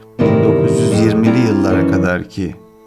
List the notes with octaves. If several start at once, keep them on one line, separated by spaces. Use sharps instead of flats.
E2 G2 C3 D#3 E4 A#4
F2 A2 G#3
G3 C4 E4 F4 A#5
F#2 D#3 E3 C#4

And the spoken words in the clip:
1920'li yıllara kadar ki